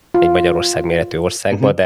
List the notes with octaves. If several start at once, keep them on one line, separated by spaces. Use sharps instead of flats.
F4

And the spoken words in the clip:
egy Magyarország méretű országba, uh-huh.